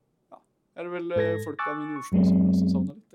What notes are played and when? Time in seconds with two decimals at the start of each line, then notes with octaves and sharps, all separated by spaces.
1.16 G#2 A4 G#6 A#6
1.59 G#5 C#6 D6 E6 F#6 A6
1.96 C#6
2.12 F#2 F#3 G#3 B3 C4